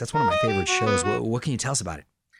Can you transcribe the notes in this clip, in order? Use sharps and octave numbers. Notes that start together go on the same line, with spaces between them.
A#4
D#5
G4
F#4
B3
F#4